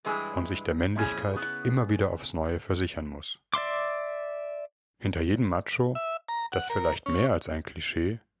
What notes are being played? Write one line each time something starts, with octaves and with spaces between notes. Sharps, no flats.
G2 E3 G#3 E4 G#4
F2 A#2 C#4 E4 G#4
C#3 B3
D5 E5 C6 D6
E5
A#5
F#5
A#4
C#4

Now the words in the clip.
und sich der Männlichkeit immer wieder aufs Neue versichern muss. Hinter jedem Macho, das vielleicht mehr als ein Klischee,